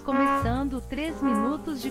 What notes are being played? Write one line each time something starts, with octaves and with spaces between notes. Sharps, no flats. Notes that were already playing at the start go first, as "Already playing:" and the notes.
C#4
C#4